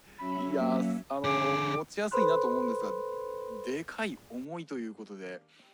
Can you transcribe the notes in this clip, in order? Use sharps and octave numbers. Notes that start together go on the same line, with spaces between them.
F#3 C#4 E5 B5
A#3
D3 G#4 D6
A4 B4 C5 B5 C6 F#6